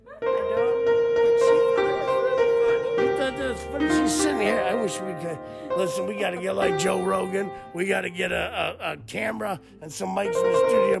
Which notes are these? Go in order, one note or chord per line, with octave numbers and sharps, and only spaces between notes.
A#4
C5
A#4
A#4
A#4
C5
A#4
G4
C5
A#4
A#4
G4
D#4
F4
G4
D#5
C5
C5
G4
A#4
C5
A#4
C5
A#4
C5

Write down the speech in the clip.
I don't. But she thought it was really funny. You thought that was funny? She's sitting here. I wish we could. Listen, we got to get like Joe Rogan. We got to get a, a, a camera and some mics in the studio